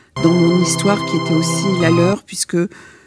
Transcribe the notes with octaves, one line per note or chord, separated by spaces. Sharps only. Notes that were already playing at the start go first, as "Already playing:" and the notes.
C3 E3 C6
B2 D#6